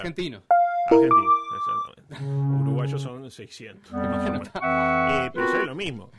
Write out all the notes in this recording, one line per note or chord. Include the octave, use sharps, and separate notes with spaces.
F5
E4 A#4
D6
C#3
F2 G3 B3
F2 E3 C4 E5 F#5 C#6
B3 C4 F4 F#4 A#4 B4